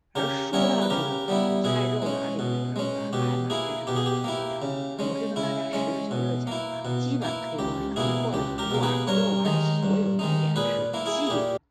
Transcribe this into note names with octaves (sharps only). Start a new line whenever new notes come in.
C#3 G4 A#4
G3 B3 E4 A#4 C#5
B4
C#3 G4 A#4
G3 B3 E4
B2 E4 G#4
G#3 C#4
B2
G#3 C#4
B2 G4
A#3 E4 G#4
B2 G4
G#4
G4
A#3 E4
C#3
G#3 C#4
C#3 E4
G#3 C#4
B2
A#3 E4
B2
A#3 E4
C#2 G4
B2 A#3 E4 G#4
C#2 G4
G4 A#4
B2 A#3
G#4 B4
G2 A#4 C#5
D#3 G#3 D#4
G2
D#3 G#3 D#4
A#2 G#4 B4
A#3 E4
E4 G#4
G#4
A#2 G4